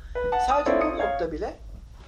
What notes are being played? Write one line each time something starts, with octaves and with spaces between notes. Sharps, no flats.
B4
F#5 A5
D#6
C4 E4 F4 A4 C#5 D5
D#6 C#7
C#5 F5 G#6